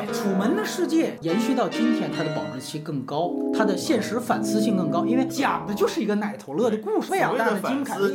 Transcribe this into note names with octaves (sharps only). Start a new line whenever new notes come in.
D#3 G#3 A#3 B3
C4 G4 A4 D5
D#4 F#4 A#4 D5 A#5
D3 D#4 F6 B6
C4 D4 E4 G#4
G2 A#2 D#3
C3 G#3 E4
A#1 E2